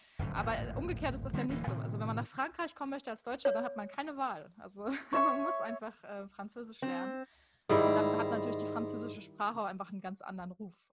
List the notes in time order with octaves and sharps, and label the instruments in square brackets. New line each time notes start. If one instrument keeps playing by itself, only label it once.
[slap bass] D1 G1 F#2 A2
D1 G#1 F2 A#2
D3 G3 G#3 C4
D1 E3 A#3
A2 C3 D#3
[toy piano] C#5
[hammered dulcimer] C#5 E5 C#6
[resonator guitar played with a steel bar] C4
[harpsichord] G#2 [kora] D#3 G3 E4